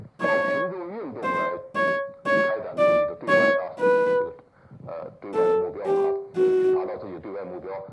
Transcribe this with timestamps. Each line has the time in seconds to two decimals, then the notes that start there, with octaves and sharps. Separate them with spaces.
0.21 C#5
1.23 C5
1.75 C#5
2.26 C#5
2.78 D5
3.28 C#5
3.80 B4
5.33 A4
5.85 G4
6.37 F#4